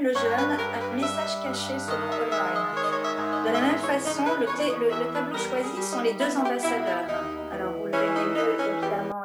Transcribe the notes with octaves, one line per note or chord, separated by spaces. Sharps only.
G2 C#5
B4
G2 A#4
B4
G3 E5
G2
D#3 D#5
E5
G#3 E5
D#5
D#3 C#5
D#5
C#5
E5
G#2
D#5
E5
E2 D#5
C#5
C#3 D#4
B4
E2 C#5
D#5
E2 E5
B4
G3 A#4
G#4
G3
D#4
B3 E4
G4
B2 E4
E4
D#2 D#4
E3
E3 C#4
D#4
E3 D#4
C#4
E2 G4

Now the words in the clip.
le jeune, un message caché selon Holbein. De la même façon, le, tableau choisi sont les deux ambassadeurs. Alors, vous le verrez mieux, évidemment,